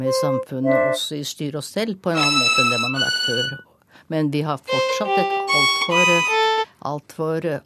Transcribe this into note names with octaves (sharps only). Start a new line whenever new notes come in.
C5
D4 C5 E5
E6
F#6
C5
G4
C#6
B5 D#6
A4